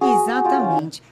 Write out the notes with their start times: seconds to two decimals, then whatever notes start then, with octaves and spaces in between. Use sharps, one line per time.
0.01 F#4 G#4
0.44 F4 G4
0.59 C#4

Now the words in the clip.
Exatamente.